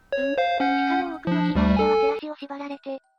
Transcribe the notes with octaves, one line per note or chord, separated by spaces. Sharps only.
C#5
C5 F5
C#4 F#5 G6
F3 D4
D2 G3 A3
A4 G#5